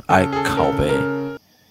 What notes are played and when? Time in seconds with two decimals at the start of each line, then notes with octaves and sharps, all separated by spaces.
0.10 C#3 A4
0.32 G#4
0.36 A4
0.49 C#3
0.57 A#4
0.63 A4
0.89 C#3 A#4